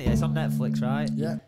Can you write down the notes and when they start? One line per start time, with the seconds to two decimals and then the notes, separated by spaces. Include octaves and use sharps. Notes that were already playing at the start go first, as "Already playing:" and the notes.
0.06 D3 A3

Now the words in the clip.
it yet. It's on Netflix, right? Yeah.